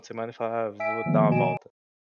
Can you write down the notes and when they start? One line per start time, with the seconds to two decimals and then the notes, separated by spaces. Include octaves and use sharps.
0.80 E5 G#5 E6 B6 D7
1.06 D#3 F3 G3 G#3 A#3 B3
1.31 B2 F#4 D#5 G#5 D7 E7